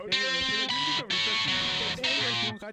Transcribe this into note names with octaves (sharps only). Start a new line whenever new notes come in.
C4
D3 B5
A4 C#5
E2 F#3
D#4 E5
A#2